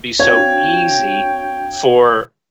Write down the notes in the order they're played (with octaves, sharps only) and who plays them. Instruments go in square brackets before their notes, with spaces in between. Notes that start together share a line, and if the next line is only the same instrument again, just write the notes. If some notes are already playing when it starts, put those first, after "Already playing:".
[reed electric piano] C4 D4 F#4 [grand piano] C#5 [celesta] F5 G#6 [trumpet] G5